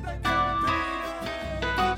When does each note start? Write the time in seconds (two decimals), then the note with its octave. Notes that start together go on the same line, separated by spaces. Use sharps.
0.25 E4 D5 F#5
0.67 E4 C5 C#5 D#5
1.26 D#4
1.62 D#4 B4
1.78 F#4 F#5 D#6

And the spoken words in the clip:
campeira.